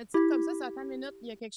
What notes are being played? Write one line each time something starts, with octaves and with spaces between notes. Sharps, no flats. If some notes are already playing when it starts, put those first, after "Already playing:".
E4 G4